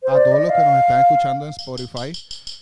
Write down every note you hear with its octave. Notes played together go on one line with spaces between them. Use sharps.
C5
D5
D#5
F5